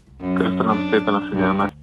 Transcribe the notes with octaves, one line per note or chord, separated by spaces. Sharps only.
F#2
D4
G2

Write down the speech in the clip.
Köszönöm szépen a figyelmet.